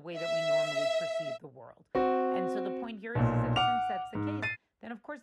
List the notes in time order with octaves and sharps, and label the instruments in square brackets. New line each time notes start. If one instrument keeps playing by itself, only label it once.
[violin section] E5
[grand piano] C4 F#4
B1 A#2
F#5 D6 F6 F7
G#2
A6 C7 D#7